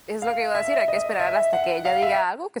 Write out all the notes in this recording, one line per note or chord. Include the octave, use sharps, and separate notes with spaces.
F5
E5
D#5
E5
F#5
F5
E5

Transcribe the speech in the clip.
Es lo que iba a decir, hay que esperar hasta que ella diga algo, que